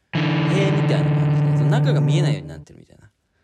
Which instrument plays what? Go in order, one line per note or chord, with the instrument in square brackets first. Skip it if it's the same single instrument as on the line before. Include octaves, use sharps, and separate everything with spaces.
[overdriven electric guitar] D3 E3